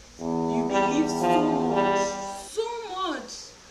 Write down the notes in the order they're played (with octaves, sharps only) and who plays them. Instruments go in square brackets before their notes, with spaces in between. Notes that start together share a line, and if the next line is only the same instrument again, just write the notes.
[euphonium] E2
[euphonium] E2 [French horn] G3
[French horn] F3
G3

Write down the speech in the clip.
You believe so much, so much,